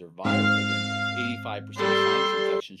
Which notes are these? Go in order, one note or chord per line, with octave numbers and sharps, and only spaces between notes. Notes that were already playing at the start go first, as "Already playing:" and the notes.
G#2 C4 F5
G3 A4 C6